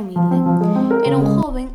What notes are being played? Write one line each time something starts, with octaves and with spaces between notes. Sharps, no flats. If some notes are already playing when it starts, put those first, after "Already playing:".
F3
C4
F3
G#3
C4
A#4
C#3
G#3